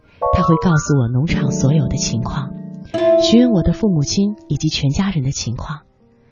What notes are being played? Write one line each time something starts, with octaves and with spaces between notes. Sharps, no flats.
B4 C#5 D#5 F5 A5 C#6
C#6 E6
A#4 B5
D6 F6 F#6
D#3 F#3 G#3 A3 D4
E4 F4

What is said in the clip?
他会告诉我农场所有的情况，询问我的父母亲以及全家人的情况。